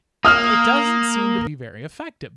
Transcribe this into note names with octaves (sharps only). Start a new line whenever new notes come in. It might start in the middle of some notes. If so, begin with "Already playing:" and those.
A#3 D#6 F6